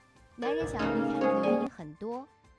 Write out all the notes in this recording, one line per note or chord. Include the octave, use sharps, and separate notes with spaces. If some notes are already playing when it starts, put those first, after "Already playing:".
D#4 A#4 D5 G#6
G1 C2 G#2
C#3 A3 A#3 D#4
G#3 G#4 C5 C#5 G#5
A#3 G#4 D5 G#5